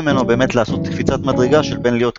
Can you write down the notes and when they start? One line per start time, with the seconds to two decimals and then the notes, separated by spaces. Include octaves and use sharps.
0.10 B1 A2 G3
0.68 G#1 F#2 E3
1.31 D#1 A1 C#4